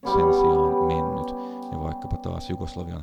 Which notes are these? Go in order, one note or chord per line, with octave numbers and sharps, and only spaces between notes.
G3 B3 C#4